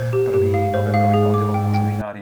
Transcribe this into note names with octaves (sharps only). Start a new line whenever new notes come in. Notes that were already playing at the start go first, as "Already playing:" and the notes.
Already playing: A#2 C5
G4
G2 G4
F5
G#2 C5
F5
G#4
D6
G#2 G5
G5